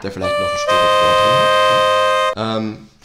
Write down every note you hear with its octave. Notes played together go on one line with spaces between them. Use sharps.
D5
C5 D#5